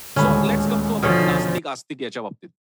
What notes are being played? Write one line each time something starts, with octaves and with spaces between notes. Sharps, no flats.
D#1 D2 G#3 C#4 B5
B2 D3 F3 C#4